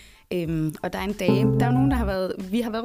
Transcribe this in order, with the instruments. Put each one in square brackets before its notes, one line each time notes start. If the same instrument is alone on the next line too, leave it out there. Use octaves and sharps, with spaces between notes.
[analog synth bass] C3 [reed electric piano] G#3 C4 A4
[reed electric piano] F#5
[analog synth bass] C2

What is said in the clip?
Øhm, og der er en dag, der er nogen, der har været, vi har været